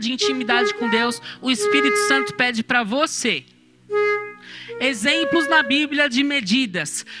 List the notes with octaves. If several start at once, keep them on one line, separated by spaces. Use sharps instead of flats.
G#4
G4
G#4
A#4
G#4
G#4
A#4
C#5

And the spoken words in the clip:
de intimidade com Deus, o Espírito Santo pede para você exemplos na Bíblia de medidas.